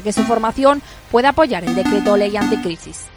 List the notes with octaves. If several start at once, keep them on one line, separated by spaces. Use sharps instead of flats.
A3 C4
B3
B3 D4
B3
B3 D4